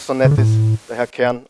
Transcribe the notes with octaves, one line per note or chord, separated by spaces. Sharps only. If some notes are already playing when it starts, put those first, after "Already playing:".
C#3
D3
A2